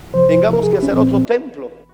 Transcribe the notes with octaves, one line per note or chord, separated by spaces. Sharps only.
C3 F3 C5
A#4
G#4
G4
C#4
A#2 F3 C4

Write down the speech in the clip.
tengamos que hacer otro templo.